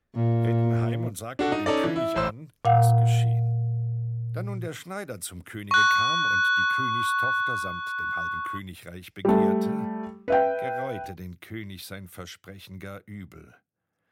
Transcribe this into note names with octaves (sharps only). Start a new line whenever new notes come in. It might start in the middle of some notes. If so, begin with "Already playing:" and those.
A#2
D4 F#4 A4
D#4
C#4 D#4 A4 D5
E3
E4
A1 C5 E6
A#2 F5 F#5
C#6 F#6
G3 A3
B4 E5 G5